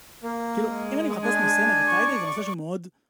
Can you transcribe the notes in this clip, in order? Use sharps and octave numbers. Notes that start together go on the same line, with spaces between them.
A#3
G#3
D4 G#5
D5 C#6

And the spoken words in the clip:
כאילו, אם אני מחפש נושא, נגיד tie dye, זה נושא שהוא מאוד